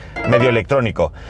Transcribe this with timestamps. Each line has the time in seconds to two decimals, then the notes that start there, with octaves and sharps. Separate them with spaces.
0.16 C#4 E4 A#4 F5
0.24 E5
0.32 D5
0.40 E4 E5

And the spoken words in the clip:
medio electrónico,